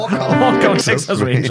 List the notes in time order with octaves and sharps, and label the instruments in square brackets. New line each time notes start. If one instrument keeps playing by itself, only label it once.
[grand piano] C3 [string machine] C4
[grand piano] D4
[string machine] A#3
[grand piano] G4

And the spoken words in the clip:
Walker und und Texas, Texas Ranger.